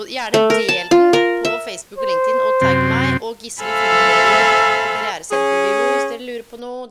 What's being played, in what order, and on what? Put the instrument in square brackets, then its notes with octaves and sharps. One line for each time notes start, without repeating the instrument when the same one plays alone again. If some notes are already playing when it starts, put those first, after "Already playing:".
[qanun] A3
A#4
A5
F4
A#4
E5
[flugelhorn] C5
[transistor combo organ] F#2 C3 C4
[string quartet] A4 C5 E5 F5 G#5 B5
[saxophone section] C#4 G#4